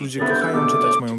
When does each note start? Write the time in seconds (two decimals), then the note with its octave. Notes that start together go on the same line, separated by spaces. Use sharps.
0.19 D3 G3 B3 E4 A4 A6
0.30 G6
0.42 E6
0.53 B2 A3 D4 A4 D6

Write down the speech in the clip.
ludzie kochają czytać moją